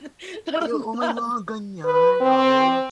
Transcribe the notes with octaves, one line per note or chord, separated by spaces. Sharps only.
B4
C4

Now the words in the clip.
Ay, oo, may Tarantado. mga ganyan. Oo.